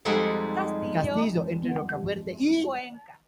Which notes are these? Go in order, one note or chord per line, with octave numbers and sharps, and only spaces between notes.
F2 G3 G#3 D#4 E4 F#5